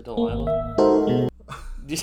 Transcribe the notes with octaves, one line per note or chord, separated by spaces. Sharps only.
A#3
G#1
E5
G#3 D#4 F#4 A4 A#4 C5
B2 G#3